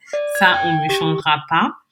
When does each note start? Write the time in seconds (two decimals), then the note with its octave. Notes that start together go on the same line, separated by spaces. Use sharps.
0.13 D5
0.35 G#6
0.54 G5
0.89 G4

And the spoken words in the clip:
ça, on me changera pas.